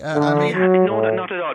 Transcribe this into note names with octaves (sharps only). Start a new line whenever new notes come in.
D3
F#3
A2